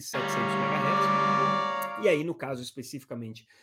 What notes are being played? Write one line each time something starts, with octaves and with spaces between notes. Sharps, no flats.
D2 G3 C#5 F5 A#5
D5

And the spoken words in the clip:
700 MHz. E aí, no caso especificamente